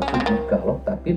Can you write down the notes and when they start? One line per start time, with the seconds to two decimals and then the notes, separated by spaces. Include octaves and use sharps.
0.02 C#4
0.08 C#3
0.14 C4
0.20 C#3
0.26 D#3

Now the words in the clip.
sujud ke Allah tapi